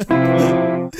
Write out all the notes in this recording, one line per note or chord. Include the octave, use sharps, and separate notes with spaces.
C3 F3 E4 F4